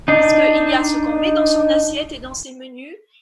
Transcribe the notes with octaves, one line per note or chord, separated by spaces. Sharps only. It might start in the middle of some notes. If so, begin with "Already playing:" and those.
D4 D#4